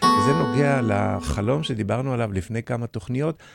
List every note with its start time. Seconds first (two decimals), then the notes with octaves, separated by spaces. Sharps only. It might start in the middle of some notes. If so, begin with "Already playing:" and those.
0.02 A3 B3 F#4 G#4